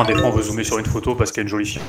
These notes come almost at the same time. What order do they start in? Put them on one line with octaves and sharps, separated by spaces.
E5 A#4 D#4 F#4 C5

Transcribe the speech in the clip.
Hein. Des fois, on veut zoomer sur une photo parce qu'il y a une jolie fille